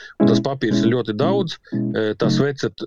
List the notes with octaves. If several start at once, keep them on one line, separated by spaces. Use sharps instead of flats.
B2 G#3 C#4 E4
B2 G#3 C#4 E4
B2 G#3 C#4 E4
B2 G#3 C#4 E4
C#3 F#3 A3 D#4